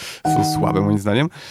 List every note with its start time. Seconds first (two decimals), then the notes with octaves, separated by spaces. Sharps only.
0.25 D#3 F#5
0.56 D#3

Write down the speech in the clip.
są słabe moim zdaniem.